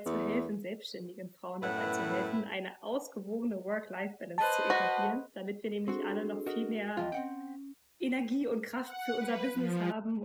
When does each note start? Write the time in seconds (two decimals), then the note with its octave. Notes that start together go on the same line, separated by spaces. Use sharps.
0.06 E2
1.63 F#2 A2 B3 E4 B4 F#5
4.38 B4 C5 D#5 A5
4.70 F#4
5.88 C4 D4 F#4 G#4 A4
6.46 F#4 A#4 D#5
6.97 E2 F3 F4 D#5 G5
7.12 C4 C#4 F#5 G5
8.83 F#5
9.16 B4
9.54 F3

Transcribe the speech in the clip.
zu helfen, selbstständigen Frauen dabei zu helfen, eine ausgewogene Work-Life-Balance zu etablieren, damit wir nämlich alle noch viel mehr Energie und Kraft für unser Business haben